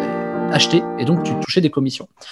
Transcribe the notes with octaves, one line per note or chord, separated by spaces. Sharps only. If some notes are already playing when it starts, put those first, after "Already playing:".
Already playing: F3 A#3 D4 G4
F3 A#3 D4
D#3 G3 A#3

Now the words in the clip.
achetaient et donc tu touchais des commissions.